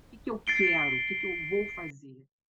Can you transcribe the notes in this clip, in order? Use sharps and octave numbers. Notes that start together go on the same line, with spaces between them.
A6 C7 D7 G7